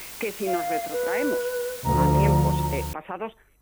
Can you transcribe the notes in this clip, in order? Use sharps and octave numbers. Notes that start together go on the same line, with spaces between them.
F5
B4
D2 D3 F3 A#5